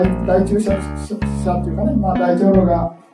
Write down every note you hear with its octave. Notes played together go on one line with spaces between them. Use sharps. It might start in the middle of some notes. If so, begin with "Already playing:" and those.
A#1
D2
C#2
B3
A#1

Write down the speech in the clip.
大注釈者というかね、まあ、大長老が、